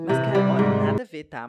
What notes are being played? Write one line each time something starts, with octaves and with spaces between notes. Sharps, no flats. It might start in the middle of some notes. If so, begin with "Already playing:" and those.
Already playing: E3
C3
G3
G#2